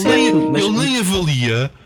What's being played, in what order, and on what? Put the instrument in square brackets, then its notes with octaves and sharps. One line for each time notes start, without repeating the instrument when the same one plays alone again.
[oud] D#4 A#4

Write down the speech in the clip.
Certo, nem, mas- ele nem avalia